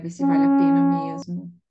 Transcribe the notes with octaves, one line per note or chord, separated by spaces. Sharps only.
C#4